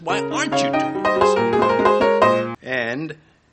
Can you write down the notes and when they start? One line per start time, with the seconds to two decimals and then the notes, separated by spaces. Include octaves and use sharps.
0.09 C#3 A#4
0.31 D#4
0.51 C#3 C#5 F5
0.73 D#4 D#5 G5
0.95 G3
1.05 C5 D#5
1.16 G3
1.21 G#4 C5
1.36 A#2 A#4
1.53 G#4
1.58 G#3 C5
1.69 A#4
1.79 G#3
1.85 G#4 C5
2.00 G#3 A#4 C#5
2.22 A#2 C5 D#5